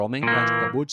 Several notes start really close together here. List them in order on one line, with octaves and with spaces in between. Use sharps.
A#2 A#3 E3